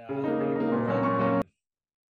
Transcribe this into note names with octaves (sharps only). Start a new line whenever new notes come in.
C#3
A#3 D#4
C#3
A#3 D#4
A#2
F#3 A#3 C#4
A#2 C#6
F#3 A#3 C#4